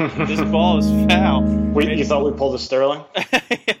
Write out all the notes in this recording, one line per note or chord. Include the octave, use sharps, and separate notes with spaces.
D#2 G#3